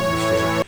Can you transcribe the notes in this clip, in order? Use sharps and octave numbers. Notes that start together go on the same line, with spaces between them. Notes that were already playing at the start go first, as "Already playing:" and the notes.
Already playing: A2 E3 C#5